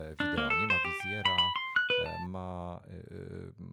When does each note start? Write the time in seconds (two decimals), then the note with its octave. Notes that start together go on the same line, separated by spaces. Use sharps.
0.20 D4
0.38 A#3
0.50 A4
0.70 C5
0.85 G4
1.00 G5
1.25 B5
1.38 B5
1.56 C6
1.76 F#6
1.90 B4
2.06 A5